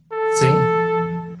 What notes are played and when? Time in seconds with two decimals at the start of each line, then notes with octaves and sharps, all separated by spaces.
0.13 A4